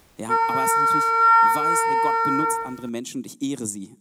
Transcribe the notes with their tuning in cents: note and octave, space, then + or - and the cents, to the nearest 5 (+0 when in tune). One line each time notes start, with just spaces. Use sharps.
A#4 -40